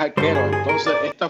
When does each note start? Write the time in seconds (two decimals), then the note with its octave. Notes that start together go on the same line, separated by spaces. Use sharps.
0.17 G2 D3 G3 C5
0.35 G#4
0.53 G#4
0.69 A#4
0.87 D5